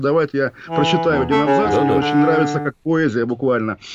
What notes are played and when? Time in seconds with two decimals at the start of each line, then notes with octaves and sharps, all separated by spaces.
0.68 E3
1.10 E2
1.31 A3
1.46 C#3
1.63 G#2
2.01 D3